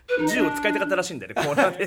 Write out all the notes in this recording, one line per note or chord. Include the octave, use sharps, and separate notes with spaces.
B4
D#4
D#5
D4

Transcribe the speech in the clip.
銃を使いたかったらしいんだよねコーナーで。